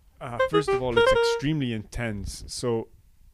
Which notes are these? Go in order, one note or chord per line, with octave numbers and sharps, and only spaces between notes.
C5
G#4
G4
A#4
C5
A#4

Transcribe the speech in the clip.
uh, first of all, it's extremely intense. So